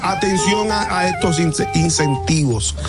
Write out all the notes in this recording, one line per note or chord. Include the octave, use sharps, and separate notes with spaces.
G5
G#5
A5
G#4
G4 A#5
A5
G#5
F5
G#4 F#5
G5
G4 A#5